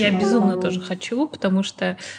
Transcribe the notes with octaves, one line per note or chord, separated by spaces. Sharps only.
F#3
G4
A#3
F#3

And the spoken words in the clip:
я безумно тоже хочу, потому что